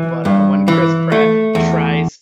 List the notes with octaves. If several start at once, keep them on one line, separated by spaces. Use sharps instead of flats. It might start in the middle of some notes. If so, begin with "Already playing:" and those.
Already playing: E3
G2
E3
A3
E2